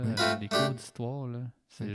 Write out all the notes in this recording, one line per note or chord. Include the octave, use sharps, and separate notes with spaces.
A3 C4 F4 B4
A3 D4 G4